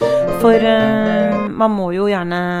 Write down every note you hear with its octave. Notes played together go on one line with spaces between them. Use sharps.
C3 A#4 D5
F3
C5 D#5
A#3
D5 F5
D2
C3 D5 F5
F3
D5 F5
A#3
C5 D#5